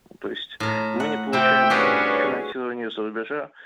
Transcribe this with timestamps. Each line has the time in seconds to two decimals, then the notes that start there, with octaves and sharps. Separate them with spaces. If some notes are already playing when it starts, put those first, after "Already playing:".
0.60 A2 A#4
1.00 F#5
1.33 C3 E4 E5 G5
1.70 G2 C#4 F#4 G#4 B4